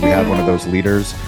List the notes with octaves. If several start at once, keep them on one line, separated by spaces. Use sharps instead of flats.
D4
D3
A3
D#4
F4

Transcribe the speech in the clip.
We have one of those leaders.